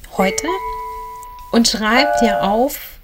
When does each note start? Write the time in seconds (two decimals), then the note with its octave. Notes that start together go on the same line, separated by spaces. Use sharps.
0.19 A4 C7 C#7
0.48 B5
1.96 D5 F5 G#5 F#6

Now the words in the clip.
heute, und schreib dir auf,